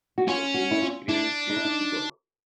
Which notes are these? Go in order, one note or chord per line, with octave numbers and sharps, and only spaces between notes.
F#4
C#4 F4
F#4
E4
F4
D4 E4
D#4
E4
D#4